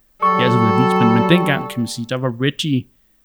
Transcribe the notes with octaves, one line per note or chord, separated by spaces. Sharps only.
F#3 G3 A4 C#6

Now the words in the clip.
de altid vil have vist, men, men dengang kan man sige, der var Reggie